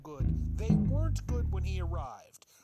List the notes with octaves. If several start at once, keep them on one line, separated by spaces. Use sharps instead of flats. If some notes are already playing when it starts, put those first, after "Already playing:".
G#1 D#2
E1 D#3 G#3
G1
D1